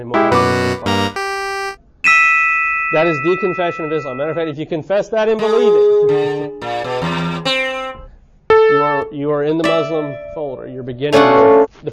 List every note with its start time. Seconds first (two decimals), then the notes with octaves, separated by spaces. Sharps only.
0.14 G#3 E4 G4
0.31 F#2 B2 F#4 B4 D6
0.85 G2 A#3 A#5
1.16 G4
2.04 E6 B6 D#7 E7
5.39 G#3
6.09 D3
6.62 A#2
6.84 B2
7.02 E2
7.45 C4
8.50 A4
9.64 D5 E5
11.12 A3 C#4 D4 F4 F#5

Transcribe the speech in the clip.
and Muhammad is his prophet. That is the confession of Islam. Matter of fact, if you confess that and believe it, you're you are in the Muslim folder. You're beginning your the